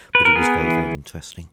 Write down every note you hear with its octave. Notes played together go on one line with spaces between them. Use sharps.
B4
A#4
B3 G#4
E3